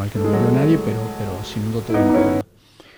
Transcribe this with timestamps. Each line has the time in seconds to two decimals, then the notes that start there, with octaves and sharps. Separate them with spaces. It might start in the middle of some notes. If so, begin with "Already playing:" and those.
0.15 A3
0.24 G#3
0.33 F#3 A3
1.90 E4
1.94 B3 D#4
2.09 D#4
2.13 C#4 E4